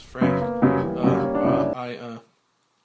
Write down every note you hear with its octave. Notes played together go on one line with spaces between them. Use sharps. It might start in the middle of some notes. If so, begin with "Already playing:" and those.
F#2 C#3 F#3 B3
A#3
F#2 C#3 F#3 G3
E3
F#2 C#3 F#3 G3
A#3
C#4
D4
F#2 C#3 F#3 E4